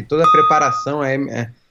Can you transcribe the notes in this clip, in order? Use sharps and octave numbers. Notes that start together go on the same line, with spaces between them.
D#6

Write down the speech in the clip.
E toda a preparação é, é,